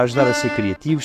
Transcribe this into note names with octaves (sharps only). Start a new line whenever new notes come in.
D4